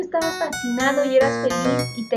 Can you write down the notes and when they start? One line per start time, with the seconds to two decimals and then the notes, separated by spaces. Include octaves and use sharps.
0.22 F#4
0.53 F#5
0.80 C4
1.21 A#2
1.50 F3
1.65 B2
1.79 C#6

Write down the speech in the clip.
estabas fascinado y eras feliz y te